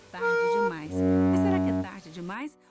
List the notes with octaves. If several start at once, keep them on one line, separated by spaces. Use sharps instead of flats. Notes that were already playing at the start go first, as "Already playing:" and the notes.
A#4
F#2